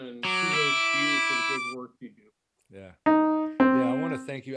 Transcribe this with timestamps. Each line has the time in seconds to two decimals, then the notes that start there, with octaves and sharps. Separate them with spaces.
0.25 F#3 D6
0.53 E4
3.06 D#4
3.60 C4